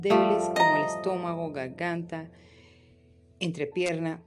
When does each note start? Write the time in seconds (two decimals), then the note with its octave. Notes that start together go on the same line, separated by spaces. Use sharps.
0.10 F3 G3 A3
0.56 D#5 A#5